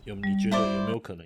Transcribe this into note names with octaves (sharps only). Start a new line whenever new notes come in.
G3
E4 C5 D5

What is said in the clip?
有你觉得有没有可能？